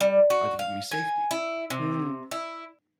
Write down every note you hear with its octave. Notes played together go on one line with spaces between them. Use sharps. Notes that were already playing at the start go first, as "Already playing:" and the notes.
G3
F#4
F5
G#5
E4
C3
E4